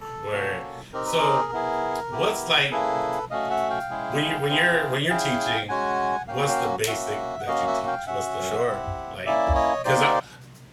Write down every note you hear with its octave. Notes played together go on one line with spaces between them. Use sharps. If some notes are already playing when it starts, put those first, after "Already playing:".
Already playing: A4
A#3 C#4 F#4
C4 D#4 G4 A#4
B4
G#4 A#4
B3 E4 G#4
B3 E4 G4
A#3 C#4 E4 G#4 A4 B4
A3 C#4 F#4 D#5 F5
E5 F#5
F5 G5
G#3 C#4 E4 G#4
C4 E4 G#4
C#4 E4 G#4 F5 G5
G#3 C#4 F#4 F#5 G#5
A#3 C#4 F#4 F5 G5
F#5
F5 G5
A#3 C#4 F#4 E5 F#5
F#5
A#3 C#4 F#4 D#5 F5
E5 F#5
F5 G5
C#4 F#4 E5 F#5
C4 E4 G4
A#3 C#4 E4 D5 E5
C#5 D#5
A#3 D#4 G4 C5 D5